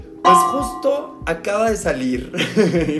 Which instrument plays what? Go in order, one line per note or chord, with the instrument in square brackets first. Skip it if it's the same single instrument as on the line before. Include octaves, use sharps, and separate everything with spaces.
[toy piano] F4 F5 F#5 G#5 C6 D6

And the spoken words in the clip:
Pues justo acaba de salir y